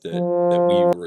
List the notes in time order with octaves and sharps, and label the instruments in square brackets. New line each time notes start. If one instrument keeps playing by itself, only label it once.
[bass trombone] F3